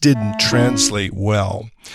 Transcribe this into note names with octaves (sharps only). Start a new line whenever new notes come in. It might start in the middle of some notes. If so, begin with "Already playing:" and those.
A3
C#4 E4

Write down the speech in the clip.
didn't translate well.